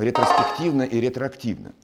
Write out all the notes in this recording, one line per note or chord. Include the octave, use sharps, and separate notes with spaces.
D#4
G4
F4
G#4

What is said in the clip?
ретроспективно и ретроактивно,